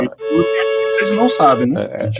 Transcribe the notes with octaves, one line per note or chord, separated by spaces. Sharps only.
A4 C#5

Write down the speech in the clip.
de, vocês não sabem, né?